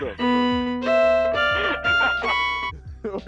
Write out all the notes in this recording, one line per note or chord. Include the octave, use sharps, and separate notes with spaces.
B3 B5
C5 E5
D5 F5
F5
B5 C#6